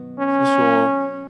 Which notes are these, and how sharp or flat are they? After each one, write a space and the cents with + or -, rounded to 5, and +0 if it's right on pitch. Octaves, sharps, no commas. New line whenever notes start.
C#4 -10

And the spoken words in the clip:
是说，